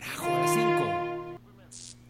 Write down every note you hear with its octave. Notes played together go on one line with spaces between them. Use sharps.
D#3 F4